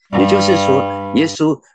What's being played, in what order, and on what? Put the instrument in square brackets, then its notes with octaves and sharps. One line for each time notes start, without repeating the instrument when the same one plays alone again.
[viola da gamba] G2 [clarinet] G3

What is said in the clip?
也就是说，耶稣。